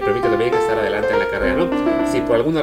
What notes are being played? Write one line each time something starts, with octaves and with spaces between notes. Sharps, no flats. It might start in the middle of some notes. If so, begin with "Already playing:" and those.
Already playing: G4
F4
A4
C5
A#4
C4
D4
E4
D4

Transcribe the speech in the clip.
permite también estar adelante en la carrera, ¿no? Si por alguna